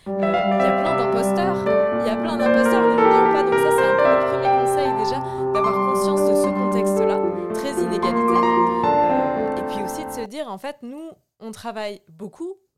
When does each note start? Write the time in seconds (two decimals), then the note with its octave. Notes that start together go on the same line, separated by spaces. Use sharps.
0.06 G3
0.23 E5
0.34 G3 F5
0.51 D5
0.59 C4 E5
0.86 C3 E5
1.12 G3
1.40 C3
1.66 A3 D5
1.92 A#2
2.20 A#2
2.40 D5
2.45 A#3 C5
2.65 A#4
2.72 E3
2.85 A#4
2.98 E3 A4
3.05 G4
3.25 E3 G4
3.52 C3 A#4
3.78 C3 C5
3.98 D5
4.05 C4 E5
4.32 C3
4.45 G5
4.58 C3
4.85 C3 A5
5.11 C3
5.38 C3
5.55 D6
5.64 G3 C6
5.91 G3
6.17 D4
6.44 G3 C6
6.71 G3
6.96 A4
7.23 F3
7.50 A3
7.77 F3
8.03 A#3 C6
8.28 F3 D6
8.36 C6
8.43 A#5
8.57 F3
8.83 D3 A5
9.10 C4
9.36 A3